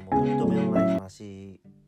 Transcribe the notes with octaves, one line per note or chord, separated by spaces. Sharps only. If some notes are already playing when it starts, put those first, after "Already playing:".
C#3 G#3 B3 G#5
A2 F#3 A3
A2 F#3 C#4 E5